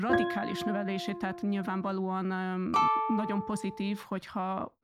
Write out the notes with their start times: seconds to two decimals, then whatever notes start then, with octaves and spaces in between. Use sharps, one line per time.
0.09 F4 G#6
2.74 A4 D6